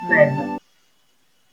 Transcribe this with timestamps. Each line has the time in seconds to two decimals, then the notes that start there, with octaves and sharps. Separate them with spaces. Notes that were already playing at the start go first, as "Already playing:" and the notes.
Already playing: A5
0.09 G3 A#3
0.23 G3
0.38 B3 D4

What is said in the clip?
même.